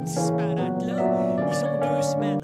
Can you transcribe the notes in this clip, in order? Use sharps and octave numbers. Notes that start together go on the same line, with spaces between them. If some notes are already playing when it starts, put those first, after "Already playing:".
Already playing: C#3 E3 A#3 C#4 G5
C#3 E3 A#3 C#4
A#2 F#3 B3
D5
A#2 F#3 B3 E5
D3 A#3 C#4 D5
D5
C#5
D3 A#3 C#4
D3 G3 A#3 D4